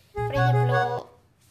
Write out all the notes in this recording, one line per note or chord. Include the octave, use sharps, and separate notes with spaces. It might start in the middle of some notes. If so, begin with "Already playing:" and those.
A#2 G#4
B2 C#5 F#5
G#4
C#5 F#5